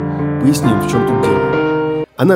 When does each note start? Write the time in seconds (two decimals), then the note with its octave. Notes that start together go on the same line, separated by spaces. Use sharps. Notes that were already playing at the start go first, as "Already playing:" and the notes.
Already playing: F2 D3 G3
0.19 D3
0.63 C2 F4
0.93 G4
1.08 C3
1.23 A#4
1.53 D#3 A#4